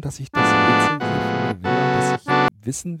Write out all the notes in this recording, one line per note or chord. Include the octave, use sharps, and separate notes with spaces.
A2 F3 G#3 B3 D4 F#4
A2 F3 G#3 B3 F#4
C#3 F#3 B3 F#4 A4
C#3 F#3 B3 D4 F#4 A4